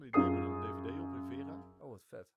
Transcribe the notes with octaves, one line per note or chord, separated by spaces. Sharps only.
F#2 F4 G#4 D#6 C7